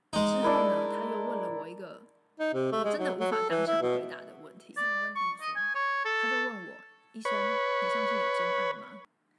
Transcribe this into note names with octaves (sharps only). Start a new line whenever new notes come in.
G#3 D#4
D4 E4 A#4
D#4
C3
A3
G#3
F#3
F#3
A4
E3
E4
B2
D5
C#6
D#5
G#5
C#5
A4
B4 C#5